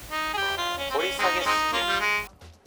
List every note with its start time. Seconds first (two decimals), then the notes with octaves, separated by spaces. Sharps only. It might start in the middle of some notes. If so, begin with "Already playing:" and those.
0.11 D#4
0.33 G#4
0.37 G4
0.57 F4
0.78 C#4
0.90 C4
0.98 C#4
1.19 G#3 C4 D#4
1.40 C#4
1.45 G#3 C4 D#4
1.73 A#3 C#4 F4
1.88 G3
2.00 G#3